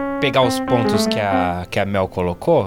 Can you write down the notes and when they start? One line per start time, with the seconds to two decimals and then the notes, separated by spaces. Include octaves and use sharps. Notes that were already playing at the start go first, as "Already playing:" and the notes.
Already playing: C#4
0.43 C4
0.68 C4
0.84 G#3
0.94 A3
1.06 A3
1.31 C4